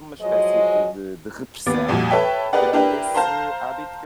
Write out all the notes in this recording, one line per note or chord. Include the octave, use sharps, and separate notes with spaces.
F3 F#3 G#3 C5 D#5
D#2 B3 D6 A6
C2 F2 A#2 F#4
A4 B4 C#5 E5 G5
G4 G#4 A#4 B4 D5 F#5
D4 E4 G4 A#4 B4
C5 F5 A5 A#5 C6